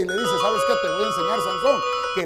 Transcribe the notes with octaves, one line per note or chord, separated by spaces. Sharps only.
F#6
E6
B4 D#6
C#6
C#5 D#6
E6
F#6
E6
B4 E6
D#6
E6
C#6
B4 D#6
E6
F#6